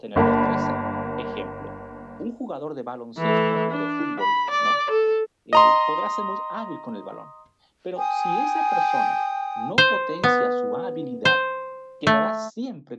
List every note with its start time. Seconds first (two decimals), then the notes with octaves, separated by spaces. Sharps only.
0.16 G1 A#3 A5 B5
3.18 E3 A3
3.71 D4
4.20 B5
4.50 D5
4.90 A4
5.53 D#5 A#5 C6
7.97 G5 G#5 D#6
9.78 C5
10.24 B3
11.25 C5
12.07 A3